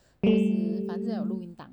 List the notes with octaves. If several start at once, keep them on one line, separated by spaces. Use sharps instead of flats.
G3 A3